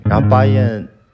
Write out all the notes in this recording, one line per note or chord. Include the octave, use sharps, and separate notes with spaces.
G#2
E2
C#3
G#2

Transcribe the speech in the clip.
然后巴彦